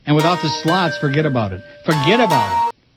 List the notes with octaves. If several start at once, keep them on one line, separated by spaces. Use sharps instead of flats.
D#4 A#4
D5 G6
A3 A4 C#5
A#3 A#4 E6 F#6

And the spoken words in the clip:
And without the slots, forget about it. Forget about it.